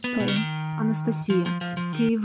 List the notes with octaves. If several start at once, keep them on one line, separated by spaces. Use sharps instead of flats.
B3
B2
C#3
D#3
F3
F3
F3
F3
D#3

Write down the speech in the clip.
spring. Anastasia, Kiev